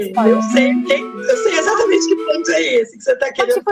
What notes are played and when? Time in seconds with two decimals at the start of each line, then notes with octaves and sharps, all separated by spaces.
0.15 A3
0.50 B3
0.83 F#4
0.99 A4
1.16 B4
1.33 A4
1.50 F#4
1.84 E4
2.17 A4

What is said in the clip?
spoiler. Eu sei, que, eu sei exatamente que ponto é esse que você está querendo tipo,